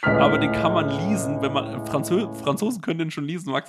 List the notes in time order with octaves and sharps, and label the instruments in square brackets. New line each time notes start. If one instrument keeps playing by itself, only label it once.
[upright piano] C#2 A2 B4 F6 B6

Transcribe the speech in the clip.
aber den kann man leasen, wenn man, Franzö Franzosen können den schon leasen, Max.